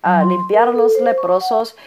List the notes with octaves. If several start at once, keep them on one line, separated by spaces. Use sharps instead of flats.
F#3
C6
A#4
A4
C5
C#6
F#5